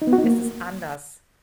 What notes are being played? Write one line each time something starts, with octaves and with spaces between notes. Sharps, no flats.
D#4
B3
F#4
D#4
A#3